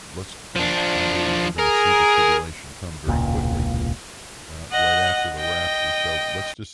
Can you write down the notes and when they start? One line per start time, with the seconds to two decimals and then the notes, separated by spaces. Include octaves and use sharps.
0.56 F3 D4
1.59 G#4 A#4
3.07 E1 C#2 A#2
4.71 D#5 F#5
5.38 D#5 G5